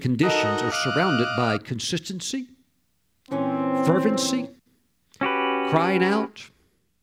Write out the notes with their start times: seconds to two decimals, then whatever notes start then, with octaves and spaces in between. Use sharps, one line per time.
0.23 D#4 F#4 A4 A#4 D#5
0.72 D#5 F5 D6 F#6
3.31 A#2 E3 C4 C#4
5.21 C#4 F#4 G4 B4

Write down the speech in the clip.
conditions are surrounded by consistency, fervency, crying out,